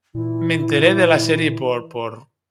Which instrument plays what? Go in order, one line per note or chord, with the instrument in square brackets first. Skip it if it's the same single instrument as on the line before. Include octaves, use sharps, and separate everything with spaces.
[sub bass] A#2 [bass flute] E3 [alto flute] E4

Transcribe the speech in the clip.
me enteré de la serie por, por,